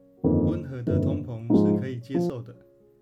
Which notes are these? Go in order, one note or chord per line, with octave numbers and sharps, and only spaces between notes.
G1 F2 D#3 A#3
G1 F2 D#3 A#3
G#2 F3 G#3
F3